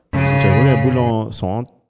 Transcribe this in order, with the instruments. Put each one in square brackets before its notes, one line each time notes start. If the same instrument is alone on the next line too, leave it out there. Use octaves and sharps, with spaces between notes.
[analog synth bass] F#2 [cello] C#3